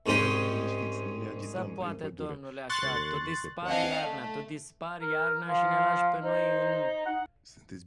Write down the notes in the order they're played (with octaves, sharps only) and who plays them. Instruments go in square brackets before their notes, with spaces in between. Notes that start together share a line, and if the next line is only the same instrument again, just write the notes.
[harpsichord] C2 G#2 G#3 C#4 G4
[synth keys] C6 C#6 F#6 A6
[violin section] C4 D4 D#5 F5 F#5 G#5
A3
[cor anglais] A#4
[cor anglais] F3 [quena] F5
[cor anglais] D#4 [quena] C5
[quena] D#4 [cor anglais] F#5